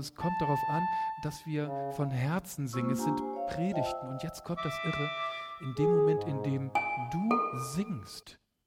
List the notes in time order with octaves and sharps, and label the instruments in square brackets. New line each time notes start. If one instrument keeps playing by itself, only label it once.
[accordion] A5
C#3
[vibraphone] G#3 A#3 F4 C5 C#6 E6
D4 F4 G4 F#5 G#5 A#5
C5
C#5 F5
F4 C5 D#5 E5 G5 A5
F#5 E6
[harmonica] E5 D6
[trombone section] G#4
G#2
[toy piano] G#5
A4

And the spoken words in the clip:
es kommt darauf an, dass wir von Herzen singen. Es sind Predigten. Und jetzt kommt das Irre. In dem Moment, in dem du singst,